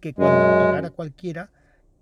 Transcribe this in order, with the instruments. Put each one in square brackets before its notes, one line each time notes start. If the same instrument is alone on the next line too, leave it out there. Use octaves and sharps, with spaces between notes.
[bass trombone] F#2 [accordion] G#3